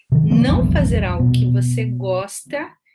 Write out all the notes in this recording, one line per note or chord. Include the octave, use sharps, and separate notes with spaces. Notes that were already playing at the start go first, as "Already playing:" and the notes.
C3 D#3
D#3 F3 A#3 B3
F1 A#1 E2 G2
B2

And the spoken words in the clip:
não fazer algo que você gosta